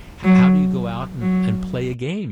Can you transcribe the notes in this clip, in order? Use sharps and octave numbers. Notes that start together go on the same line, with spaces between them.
F#3
F#3